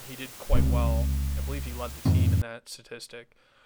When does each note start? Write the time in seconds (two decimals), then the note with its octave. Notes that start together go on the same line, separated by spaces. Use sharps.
0.55 C#2 C3
2.06 F2 G#2 D#3 C4